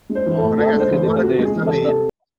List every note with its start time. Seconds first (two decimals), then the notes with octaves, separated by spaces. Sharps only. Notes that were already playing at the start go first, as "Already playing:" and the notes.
0.09 G#3
0.15 C5
0.26 E3
0.37 A2 A4
0.58 A2 A4
0.74 G#3
0.80 C5
0.90 E3
1.02 A4
1.07 A2
1.23 C3 F#4
1.39 G#3
1.45 G#4
1.55 E3
1.66 A4
1.72 C3
1.87 C3 A4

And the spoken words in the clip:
No, Ma guarda ragazzi, che ma guarda come decadenza. sta Ma sta... bene.